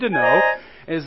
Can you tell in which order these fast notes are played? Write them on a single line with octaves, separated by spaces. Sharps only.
G#5 D5 C5 D#5 A#5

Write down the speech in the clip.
to know is